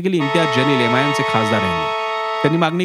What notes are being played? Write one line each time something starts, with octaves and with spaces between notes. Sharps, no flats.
A4 E5 A#5 C#6 D#6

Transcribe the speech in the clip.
केली इम्तियाज जलील एमआयएमचे खासदार यांनी. त्यांनी मागणी